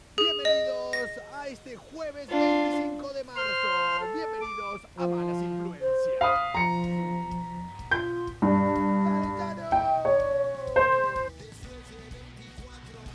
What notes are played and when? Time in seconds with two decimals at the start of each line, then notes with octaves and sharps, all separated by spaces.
0.18 G#4
0.45 D#5
0.93 A#6
2.29 D4 F4
3.36 C5 C6 F6
3.99 A4
4.41 D6
4.98 F3
5.81 C5
6.21 F5 B5 D#6
6.54 F3 A#5 C#7
7.91 F4 G6
8.42 G2
9.72 G5
10.05 C#5
10.76 C5